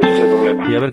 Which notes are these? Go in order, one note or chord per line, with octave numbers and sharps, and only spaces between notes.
F#3 C4 A4 A5
D4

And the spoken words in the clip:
Ese es el problema. Y a ver